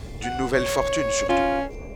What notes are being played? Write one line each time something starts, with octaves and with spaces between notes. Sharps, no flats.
F#5
C#5
C#4 F4